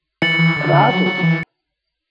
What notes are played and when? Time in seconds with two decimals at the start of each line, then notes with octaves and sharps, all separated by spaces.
0.22 E3 A6 C#7 F#7
0.39 E3
0.56 D3
0.73 D3
0.89 F#3
1.06 F#3
1.23 E3